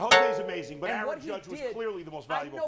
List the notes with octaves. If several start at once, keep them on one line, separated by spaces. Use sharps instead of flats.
A4 A#4 C#5 F5 F#5 A#5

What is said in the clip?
Jose's amazing, but And Aaron what he Judge was clearly the most valuable I know